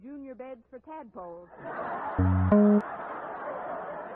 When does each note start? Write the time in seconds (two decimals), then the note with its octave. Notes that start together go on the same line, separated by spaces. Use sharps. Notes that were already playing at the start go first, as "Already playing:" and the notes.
2.19 F#2
2.52 G#3